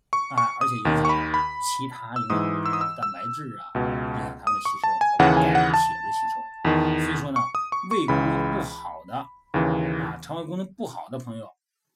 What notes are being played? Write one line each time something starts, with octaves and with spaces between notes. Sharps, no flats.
C#6
C#6
D#6
D#2 D#3
C#6
B5
B5
E6
G#2 E3 D#6
E6
D#6
E6
E6
C#2 B2
D#6
C#6
A5
G#5
D#2 C#3 E3 F#5
G#5
F#5
A5
E2 D#3
C#6
D#6
C#6
C#6
C#2 C#3 E3 B5
D#2 C#3 E3